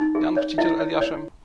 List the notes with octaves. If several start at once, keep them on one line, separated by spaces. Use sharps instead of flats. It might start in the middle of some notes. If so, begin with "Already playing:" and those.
Already playing: D#4
G#4
C#5
E4 D#5
C#5
C#5